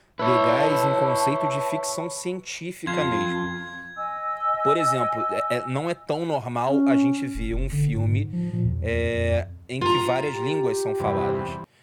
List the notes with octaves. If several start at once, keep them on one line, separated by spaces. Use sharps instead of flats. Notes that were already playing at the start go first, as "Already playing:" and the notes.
E4 B4 C#5 A5
F2 F4 G#6
D#5 G#5 E6
C#4
E1
F#1
D3
G#2
F3
A#2
E2
F2
F4 A#5
G4
E2 G2 C3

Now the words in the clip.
legais em conceito de ficção científica mesmo. Por exemplo, é, é não é tão normal a gente ver um filme é, em que várias línguas são faladas.